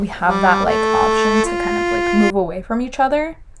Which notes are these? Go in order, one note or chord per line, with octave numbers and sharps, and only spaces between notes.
G3
A3
F4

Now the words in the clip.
we have that like option to kind of like move away from each other.